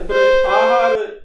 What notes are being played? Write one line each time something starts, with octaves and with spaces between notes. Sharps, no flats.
C5
C5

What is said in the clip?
එතුර ආහාර